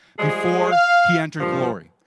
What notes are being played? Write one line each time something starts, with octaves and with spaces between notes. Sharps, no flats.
F3 G3 G#3 G#4
F5
G2 A#2 F3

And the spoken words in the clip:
before he entered glory.